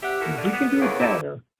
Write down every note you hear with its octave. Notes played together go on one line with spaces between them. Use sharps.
C3 G4 E5 F#5
E4 F#4 A4 A#4
D3
B3
E2 C#3 A3 A#3
D#4 E4 G4 A4